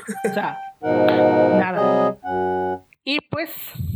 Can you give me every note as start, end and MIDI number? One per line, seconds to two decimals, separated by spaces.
0.15 0.67 79
0.83 1.59 44
0.83 1.59 47
0.83 1.59 53
0.83 1.59 63
0.83 1.59 70
0.83 1.59 78
1.76 2.07 48
1.76 2.07 54
1.76 2.07 55
1.76 2.07 68
1.76 2.07 75
2.25 2.73 42
2.25 2.73 61
2.25 2.73 78